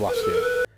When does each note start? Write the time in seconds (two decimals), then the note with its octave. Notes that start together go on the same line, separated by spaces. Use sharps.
0.08 B4
0.15 A#4
0.22 A4
0.33 A#4
0.42 B4